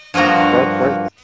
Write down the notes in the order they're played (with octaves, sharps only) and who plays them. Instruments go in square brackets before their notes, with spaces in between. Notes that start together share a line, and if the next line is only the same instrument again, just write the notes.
[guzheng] G2 F3 A#3 F#4 A#5